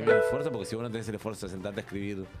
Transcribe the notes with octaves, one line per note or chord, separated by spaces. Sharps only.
A4 B4 E5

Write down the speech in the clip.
ni me esfuerzo porque si vos no tenés el esfuerzo de sentarte a escribir